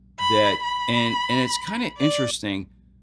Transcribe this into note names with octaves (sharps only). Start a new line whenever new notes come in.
B5
B5
D5